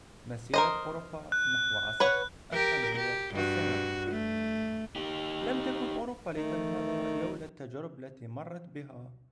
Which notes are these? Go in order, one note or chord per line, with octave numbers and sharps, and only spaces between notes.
A#4 C5 D#5
F#6
B4 C#5 F#5
G4 A#4
G4
G2 F#4
A3
D#4 G4
D#3 A3